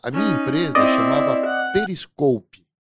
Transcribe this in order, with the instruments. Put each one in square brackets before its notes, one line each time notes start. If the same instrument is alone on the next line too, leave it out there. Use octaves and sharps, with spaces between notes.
[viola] C#4 D#4
[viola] C4 E4 [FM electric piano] D5 D#5
[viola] F#5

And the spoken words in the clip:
A minha empresa chamava Periscope,